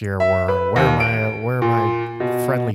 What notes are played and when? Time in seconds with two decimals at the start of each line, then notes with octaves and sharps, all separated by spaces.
0.20 E5
0.48 B4
0.76 D#2
1.00 D7
1.62 A#2
2.20 B2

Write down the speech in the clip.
year were where are my where are my friendly